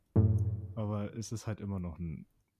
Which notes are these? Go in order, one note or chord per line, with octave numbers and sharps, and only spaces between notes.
F#2 A2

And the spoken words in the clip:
Aber es ist halt immer noch ein,